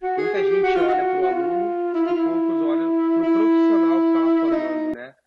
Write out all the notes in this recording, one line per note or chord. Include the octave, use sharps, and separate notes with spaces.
F#4
G#4
G4
G4
F#4
F4
F#4
F#4
F4
E4
F4
E4
E4
D#4